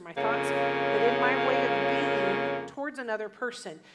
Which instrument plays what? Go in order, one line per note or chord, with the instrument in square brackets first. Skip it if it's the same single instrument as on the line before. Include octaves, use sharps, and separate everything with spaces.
[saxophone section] F2 C#3 A#3 C#5 F5